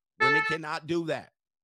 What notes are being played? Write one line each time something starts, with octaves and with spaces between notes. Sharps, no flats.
A4